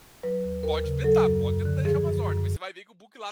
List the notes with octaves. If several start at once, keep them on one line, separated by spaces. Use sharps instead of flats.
F#3 B4
D#2
D#2 A#4
C#3
F#3 A4
F#2
F#2
D3
F3 G#4
F#2
F#2